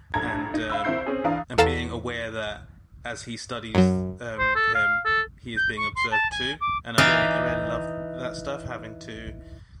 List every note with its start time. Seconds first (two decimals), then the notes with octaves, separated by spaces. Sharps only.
0.14 A#1 G2 A4 A#5 G#6
0.54 D#4
0.70 F5 B5 E6
0.84 G#1 C4 E4 G6 C7
1.06 C4 C#4 G#4
1.24 E3 D4 F5 A#5 D#6
1.58 E2 A4 F5 A#5 A6 E7
3.75 F#2 F#3
4.39 C5
4.56 A4
4.75 F5
5.06 A4
5.56 G6
5.76 C#6
5.95 C6
6.11 A5
6.30 G#5
6.60 D6
6.98 E3 D#4 D5 F5 G#5